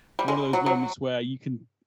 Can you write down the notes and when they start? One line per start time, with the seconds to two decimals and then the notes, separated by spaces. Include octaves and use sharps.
0.19 G3
0.28 G#3
0.53 F#3
0.66 F#3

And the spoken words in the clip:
one of those moments where you can.